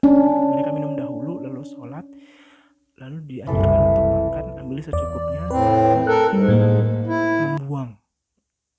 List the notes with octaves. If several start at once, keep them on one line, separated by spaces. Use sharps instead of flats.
C#4 D4
F#1 C2 E3 A4
E2 D5
A2 C4 B4
A4 A#4 F#6
G#2 G3
A2 A#3
E4